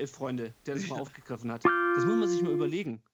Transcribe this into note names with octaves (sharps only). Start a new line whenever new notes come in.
F4 D6 F6 G6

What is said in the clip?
Elf Freunde, der das mal aufgegriffen hat. Das muss man sich mal überlegen.